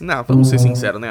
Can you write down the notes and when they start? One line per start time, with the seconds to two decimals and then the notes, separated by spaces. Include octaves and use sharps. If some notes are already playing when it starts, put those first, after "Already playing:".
0.29 C3
0.52 B2